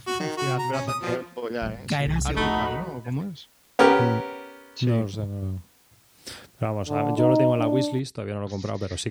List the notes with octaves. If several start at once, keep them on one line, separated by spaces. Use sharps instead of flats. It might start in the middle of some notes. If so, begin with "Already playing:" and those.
F#4
D#3
F#4
A#5
C#4
D#6
F3
G2 A#2
C2
A#1 D#2 A3 D#4 F#4 B5
B3 C#4 G4 A#4
D3
D#4
D4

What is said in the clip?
Sí, pero hace tiempo ya, ¿eh? Caerá Sí, seguro. Artifact, ¿no? ¿Cómo es? Mm, Sí. No sé, no. Pero vamos, yo lo tengo en la wishlist, todavía no lo he comprado, pero sí